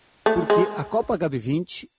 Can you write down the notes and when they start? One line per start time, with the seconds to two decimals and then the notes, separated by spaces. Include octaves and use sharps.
0.26 A3
0.50 G#3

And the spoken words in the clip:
Porque a Copa HB20